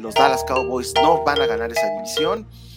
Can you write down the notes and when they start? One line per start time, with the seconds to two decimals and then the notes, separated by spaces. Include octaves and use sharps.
0.16 A#4 E5 G5 A#5
0.56 G4
0.96 A#4 E5 G5 A#5
1.36 A#4
1.76 E5 G#5
2.17 A#4